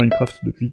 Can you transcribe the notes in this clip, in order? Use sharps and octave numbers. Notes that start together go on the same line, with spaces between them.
E5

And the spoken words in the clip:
Minecraft depuis.